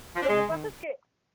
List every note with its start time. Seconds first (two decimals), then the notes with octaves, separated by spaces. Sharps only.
0.16 F3
0.22 D4
0.28 G#3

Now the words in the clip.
Lo que pasa es que,